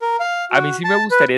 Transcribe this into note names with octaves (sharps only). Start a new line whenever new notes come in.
A#4
F5
F#4
A5
B4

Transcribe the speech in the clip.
a mí sí me gustaría